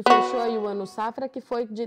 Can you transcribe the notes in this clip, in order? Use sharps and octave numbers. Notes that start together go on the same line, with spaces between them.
B3 F#4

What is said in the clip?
fechou aí o ano safra, que foi de